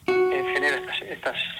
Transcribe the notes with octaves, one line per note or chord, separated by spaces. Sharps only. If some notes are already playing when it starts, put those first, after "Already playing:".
F#4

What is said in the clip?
eh, genera estas, estas